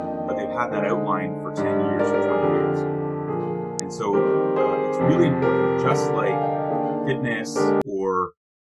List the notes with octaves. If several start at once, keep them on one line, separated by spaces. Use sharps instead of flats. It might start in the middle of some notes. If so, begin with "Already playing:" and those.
Already playing: F2 D#3 A#3 D4 D#5 G5
C5 D#5
D3 G#3 D#4
G#2 G3 D4
A#4 D5
G4 A#4
G#4
F2 D3 F3 G4
A#2 F3 A#3 G#4
D#3 G3 C4 G4 A#4
G#4 C5
F2 C3 F3
G4 A#4
D3 G3 D4
F5 G#5
D#5 G5
D5 F5
D#3 A#3 D4 G#4
D3 G#3 D4 G4 A#4